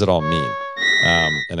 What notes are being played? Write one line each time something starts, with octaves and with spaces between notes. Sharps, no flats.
C#5
A#6 B6